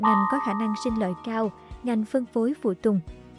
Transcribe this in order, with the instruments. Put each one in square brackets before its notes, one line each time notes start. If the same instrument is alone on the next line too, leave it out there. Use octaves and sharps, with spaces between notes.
[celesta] A5 A#5 C6 D6 D#6 A#6